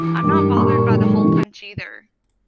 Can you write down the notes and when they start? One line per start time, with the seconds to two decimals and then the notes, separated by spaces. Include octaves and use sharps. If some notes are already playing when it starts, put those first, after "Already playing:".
Already playing: E3 D6
0.23 G2 D#3 G3 A#3
0.56 A#2 G3 A#3 C#6
0.89 G#2 D#3 F#3 A3
1.24 C3 E3 G#3